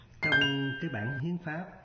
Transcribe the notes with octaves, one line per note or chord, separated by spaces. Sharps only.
C7
G6
F7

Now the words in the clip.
trong cái bản hiến pháp